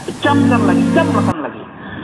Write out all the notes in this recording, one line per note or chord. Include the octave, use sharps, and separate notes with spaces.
G#2 F3 A#3 C#4 A#4
C5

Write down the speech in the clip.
camkan lagi, camkan lagi.